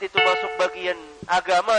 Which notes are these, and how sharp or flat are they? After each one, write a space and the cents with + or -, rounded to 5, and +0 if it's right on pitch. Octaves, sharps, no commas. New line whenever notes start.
A4 +0 F#5 -30